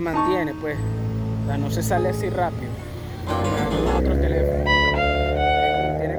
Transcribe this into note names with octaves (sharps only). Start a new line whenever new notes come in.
D#4 A5 C#6
A1 A2
G#4
B1 A#2 E3 D4 G5 C6
C#4 B4
A#3 A4
D#3 E3 G#4
A#1 G3 D4 A4 G#5
B5
F5
F#5